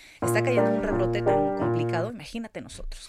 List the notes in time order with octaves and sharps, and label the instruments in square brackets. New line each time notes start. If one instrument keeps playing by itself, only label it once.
[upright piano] A#2
G3 D4 G4 A#4
A#2
G3 D4 G4 A#4
A#2